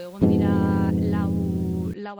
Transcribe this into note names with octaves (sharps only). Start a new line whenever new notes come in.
F2 G#2 B2